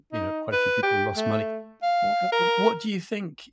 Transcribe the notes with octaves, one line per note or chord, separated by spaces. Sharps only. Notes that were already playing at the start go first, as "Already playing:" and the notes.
D#4
B4
G4
A3
F5
A#4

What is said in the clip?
you know, quite a few people have lost money. What do you think?